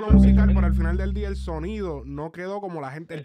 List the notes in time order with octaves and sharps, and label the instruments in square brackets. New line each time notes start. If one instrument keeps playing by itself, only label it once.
[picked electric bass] C2 G3